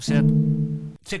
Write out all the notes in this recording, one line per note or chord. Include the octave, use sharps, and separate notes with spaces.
D3 D#3 A3